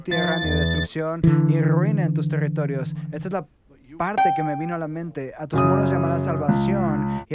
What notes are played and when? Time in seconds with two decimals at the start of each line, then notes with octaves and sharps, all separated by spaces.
0.11 F3 A6
0.46 E2
1.24 D3 E3
4.17 G5
5.54 F#2 C#3 D#6
6.48 C#2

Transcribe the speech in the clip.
tierra ni de destrucción y ruina en tus territorios. Esta es la parte que me vino a la mente. A tus muros llamarás salvación y